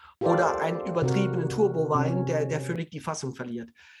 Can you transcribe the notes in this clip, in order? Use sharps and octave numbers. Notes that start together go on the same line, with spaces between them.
F4 G4 A4 A#4 C5 D5
C3 F#4 A#4
C3 C#4